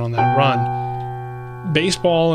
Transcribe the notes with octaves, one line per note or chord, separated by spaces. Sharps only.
B2 G5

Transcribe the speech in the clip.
on that run. Baseball